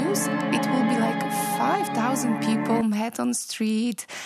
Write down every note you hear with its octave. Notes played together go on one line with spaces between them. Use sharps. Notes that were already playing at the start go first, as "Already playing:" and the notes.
Already playing: D3 F3 A3 C#4
A4
G#4
D3 F#3 A3